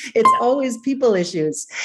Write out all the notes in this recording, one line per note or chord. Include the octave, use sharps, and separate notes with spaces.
C6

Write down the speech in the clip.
It's always people issues.